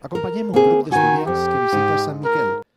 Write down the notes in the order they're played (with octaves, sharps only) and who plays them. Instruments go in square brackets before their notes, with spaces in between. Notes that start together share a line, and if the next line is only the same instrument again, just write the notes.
[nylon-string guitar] A#4
A#3 C4 G#4
[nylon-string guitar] D#3 F#4 [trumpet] G#5
[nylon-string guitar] F2 [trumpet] G4
[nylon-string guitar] G#2 D#4
[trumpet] A#4